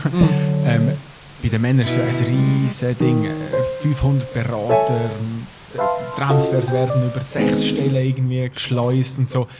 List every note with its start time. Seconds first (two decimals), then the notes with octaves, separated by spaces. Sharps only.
0.21 D3 F#3
1.82 B2 E4
2.31 G3 G#3
3.00 D#3
3.53 C5
4.69 A4 C#5 E5 G#5
5.78 B4 E5 F5 A5 C6
6.29 C#4 F4 F#4 A4 D#5
6.68 G4 G5
6.90 D5
7.37 D#3 G#3 B3 C4 D#4 G#4